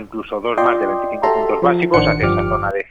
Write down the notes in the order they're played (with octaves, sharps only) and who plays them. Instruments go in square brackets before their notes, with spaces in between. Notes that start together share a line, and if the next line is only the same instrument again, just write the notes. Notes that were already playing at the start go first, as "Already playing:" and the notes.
[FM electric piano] F4 D5 D#5 G5 C6
F#4 G4 A4 E5 A#5 C6
F3
A1 D#3 D4 C5 F#5 C#7
G1 F3 G4 D6 F6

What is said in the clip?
incluso dos más de 25 puntos básicos hacia esa zona de